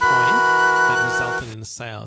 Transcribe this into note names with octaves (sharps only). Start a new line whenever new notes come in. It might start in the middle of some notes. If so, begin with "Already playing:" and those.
E3 F#4 A#4 B5 F#6